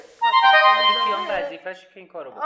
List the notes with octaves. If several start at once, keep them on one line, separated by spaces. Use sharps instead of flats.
A#5
C6
G5
D#5
C6